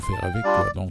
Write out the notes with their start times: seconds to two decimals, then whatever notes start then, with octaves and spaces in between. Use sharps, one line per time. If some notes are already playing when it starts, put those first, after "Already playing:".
0.03 C6
0.13 A5
0.23 G5
0.34 F5
0.43 G3 D4 F4 D5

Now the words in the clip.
faire avec quoi. Donc